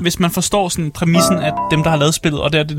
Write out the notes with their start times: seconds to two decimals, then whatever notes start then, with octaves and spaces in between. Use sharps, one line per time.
1.14 C2 G2 E5 D6 E6
1.30 D#5
1.42 F5
1.57 B5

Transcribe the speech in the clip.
hvis man forstår sådan præmissen af dem, der har lavet spillet, og det er det